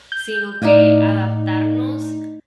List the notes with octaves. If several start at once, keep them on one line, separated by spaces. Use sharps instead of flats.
G6
A2 D4 D#4 D#5 F5